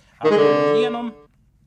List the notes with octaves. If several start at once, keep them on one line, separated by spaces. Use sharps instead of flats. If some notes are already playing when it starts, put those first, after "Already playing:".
D#3
G#3
D3